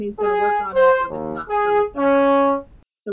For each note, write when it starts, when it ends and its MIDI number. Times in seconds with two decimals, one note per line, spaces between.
0.20 0.62 68
0.75 1.02 72
1.10 1.37 39
1.49 1.83 68
1.97 2.55 61